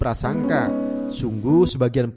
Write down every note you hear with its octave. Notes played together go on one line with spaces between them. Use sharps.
G#3
B3
C#4
D#4
C#4
B3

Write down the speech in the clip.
prasangka. Sungguh sebagian